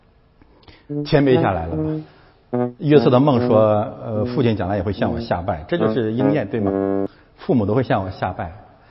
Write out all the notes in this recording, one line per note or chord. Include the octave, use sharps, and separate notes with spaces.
D3
E3
D#3
B2
A#2
B2
B2
A#2
A2
G#2
G2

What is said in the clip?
谦卑下来了吧？约瑟的梦说：“呃，父亲将来也会向我下拜。”这就是应验，对吗？父母都会向我下拜，